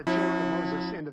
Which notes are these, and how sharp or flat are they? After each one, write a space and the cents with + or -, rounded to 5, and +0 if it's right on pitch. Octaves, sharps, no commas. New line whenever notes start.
F3 +40 C#4 -30 E4 -20